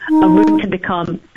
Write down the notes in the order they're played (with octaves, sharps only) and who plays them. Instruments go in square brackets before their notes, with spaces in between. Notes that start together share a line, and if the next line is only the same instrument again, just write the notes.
[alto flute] D#4